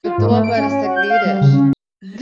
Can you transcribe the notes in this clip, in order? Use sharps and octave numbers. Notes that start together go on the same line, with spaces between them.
F4
G#2
A3
D7
C#4
C#4
F#4
G6
F5
G3
C#3
C#4